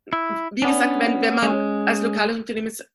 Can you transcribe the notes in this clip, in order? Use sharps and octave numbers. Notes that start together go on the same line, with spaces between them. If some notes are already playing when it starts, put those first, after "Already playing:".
E4
B3 C#4 D4
G#3 C#4